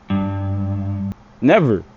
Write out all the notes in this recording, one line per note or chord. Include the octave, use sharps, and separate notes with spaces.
G2